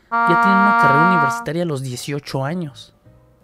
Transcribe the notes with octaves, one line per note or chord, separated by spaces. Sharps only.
A#3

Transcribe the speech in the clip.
ya tienen una carrera universitaria a los 18 años.